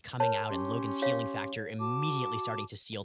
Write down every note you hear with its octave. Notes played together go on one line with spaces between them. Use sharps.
A#4 C#5 A5
C#4 G4 C6
C#5 F5
F#4 A5 D6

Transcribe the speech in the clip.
coming out, and Logan's healing factor immediately starting to seal